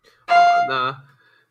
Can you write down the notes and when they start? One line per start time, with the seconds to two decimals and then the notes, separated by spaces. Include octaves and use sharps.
0.29 F5